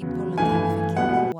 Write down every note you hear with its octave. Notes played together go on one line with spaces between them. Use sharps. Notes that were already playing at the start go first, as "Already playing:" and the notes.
Already playing: E2 C#3 F#3 B3
G2 E3 A3 G#5
B2 G3 B3 F#5